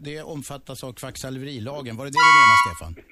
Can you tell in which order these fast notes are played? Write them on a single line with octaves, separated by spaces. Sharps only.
B5 F6 C#6